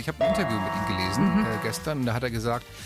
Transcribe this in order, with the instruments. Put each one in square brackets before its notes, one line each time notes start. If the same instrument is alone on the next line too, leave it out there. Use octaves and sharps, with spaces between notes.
[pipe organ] E3 F#3 A#5 [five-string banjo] E5 F5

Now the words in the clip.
Ich habe ein Interview mit ihm gelesen Mhm. äh, gestern. Und da hat er gesagt,